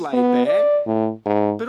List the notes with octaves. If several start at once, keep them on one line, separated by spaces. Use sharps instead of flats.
B3
D5
A2
G#2